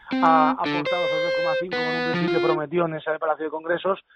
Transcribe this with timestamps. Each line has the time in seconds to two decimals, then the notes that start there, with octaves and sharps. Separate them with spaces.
0.12 C4
0.66 D3
0.86 C5
1.73 B3
2.14 F3
2.28 F4